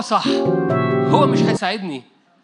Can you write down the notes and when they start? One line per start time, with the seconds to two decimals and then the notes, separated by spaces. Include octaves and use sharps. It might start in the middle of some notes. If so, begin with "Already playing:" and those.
0.25 A#3 C#4 F4 G4
0.45 D#3 F3 F#4 C5
0.68 A#2 C#3 C#5 E5
0.91 G4
1.09 C#3 G3 D#4
1.35 F3 A3 A#3 D#4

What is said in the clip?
صح. هو مش هيساعدني.